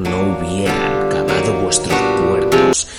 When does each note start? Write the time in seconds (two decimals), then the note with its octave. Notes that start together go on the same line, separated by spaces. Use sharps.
0.05 F#3 A#3 D4
0.66 D3 G3 B3 D4 F4
1.28 D#3 F#3 A#3
1.89 A#2 G3 B3 D4 F#4
2.52 C3 F3 G#3 C4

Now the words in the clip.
no hubieran cavado vuestros puertos